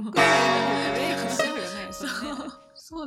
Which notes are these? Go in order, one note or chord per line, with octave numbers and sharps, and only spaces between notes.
F#2 C#3 A#3
D#5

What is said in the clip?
力面でブレイクしちゃうよね、 それね。そう。